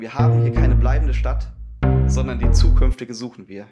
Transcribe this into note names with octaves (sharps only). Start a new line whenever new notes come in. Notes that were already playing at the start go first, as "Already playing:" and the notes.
A#2
A1
C2
E1